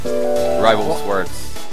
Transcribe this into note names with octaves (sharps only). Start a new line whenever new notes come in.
B3 F#4 A4 B4 D5
D5 F#5
E5 G5
F#5 A5
A3 D4 A4